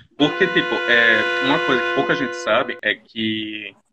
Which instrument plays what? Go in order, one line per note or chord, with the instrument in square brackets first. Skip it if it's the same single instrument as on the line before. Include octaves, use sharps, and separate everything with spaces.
[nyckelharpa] F4 B4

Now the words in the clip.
Porque, tipo, é, uma coisa que pouca gente sabe é que,